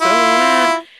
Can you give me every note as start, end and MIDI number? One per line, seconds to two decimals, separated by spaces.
0.01 0.75 64
0.01 0.75 65